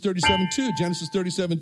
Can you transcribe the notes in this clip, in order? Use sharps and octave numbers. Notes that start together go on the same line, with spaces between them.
A5 G6 C7 D7 F7 F#7